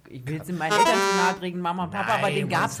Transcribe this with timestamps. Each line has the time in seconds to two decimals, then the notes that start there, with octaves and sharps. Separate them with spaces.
0.71 G#3
0.78 A#4
0.85 E4
0.92 G3